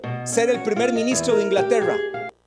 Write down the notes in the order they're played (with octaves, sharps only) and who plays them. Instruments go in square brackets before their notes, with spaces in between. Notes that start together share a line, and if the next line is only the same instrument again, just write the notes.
[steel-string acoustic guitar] B2
C#4
F#4
F4
D#5
E2
A#4
G4
G#4
F5